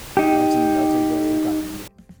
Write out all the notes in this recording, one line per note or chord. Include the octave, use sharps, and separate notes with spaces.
D#4 G4